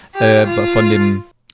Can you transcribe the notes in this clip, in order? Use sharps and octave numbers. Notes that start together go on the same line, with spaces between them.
G4
F4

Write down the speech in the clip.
äh, von dem